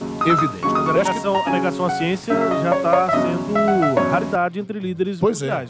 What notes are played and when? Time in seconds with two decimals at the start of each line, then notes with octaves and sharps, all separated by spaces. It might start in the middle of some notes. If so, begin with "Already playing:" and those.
Already playing: D#2 C#3 F#3
0.21 D#6
0.30 E6
0.39 D#6
0.63 D#2 C#3 F#3 C#6
0.75 D#6
0.86 C#6
1.05 A#5
1.35 A#5
1.46 C#3 F#3 C#4 G#5
1.89 F#5
2.30 C#3 F#3 C#4 E5
2.41 E5
2.51 D#5
2.72 C#5
2.93 C#5
3.09 E5
3.13 E2 B2 F#3 C#4 D#5
3.55 E5
3.68 F#5
3.82 E5
3.96 E2 B2 F#3 C#4 C#5